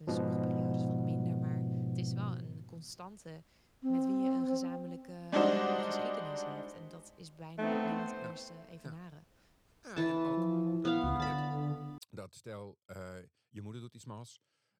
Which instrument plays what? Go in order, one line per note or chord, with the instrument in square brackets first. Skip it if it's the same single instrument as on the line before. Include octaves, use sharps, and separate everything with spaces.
[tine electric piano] G#2 B2 F3
[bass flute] C4
[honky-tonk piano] G3 G#3 D4 D#4 F#4 C5
[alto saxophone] A3 [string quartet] B3 C4 D#4
[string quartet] C5
[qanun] E3 A5
[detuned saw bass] F3
[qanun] B3 F5 [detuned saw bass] E4
[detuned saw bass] C#2
[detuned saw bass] D3 [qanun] A5 B5